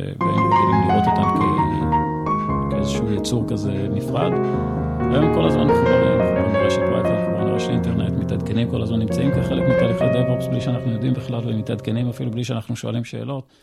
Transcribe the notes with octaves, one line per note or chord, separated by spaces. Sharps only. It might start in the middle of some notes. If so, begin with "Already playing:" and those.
F3 C6
C6
F3
A#5
C6
F2
G#5
G#3 F#5
A#5
G#3
C#6
D#3
C6
D#2 A#5
D#2
A#5
D#2
G#3 C#6
C#2 C6
G#3 C#5
A#3 G#4
D#4
D#3
C3
A#3
C3
G#4
G#3 F#4
D#2
D#2
A#2 F#4
D#4 G#4
A#2 C5
F2 A#4
C4 C5
C5
F#3
D#5
F#2 C#5
C#5
F#3 C5
F#3 C#5
F3 D#5
F3
F#4
A#3
C5
F2
C3
C4
A#3
F2
A#3
F3 C#5
C5
C2
F3 C5
C5
F#3 C#5
C3 D#5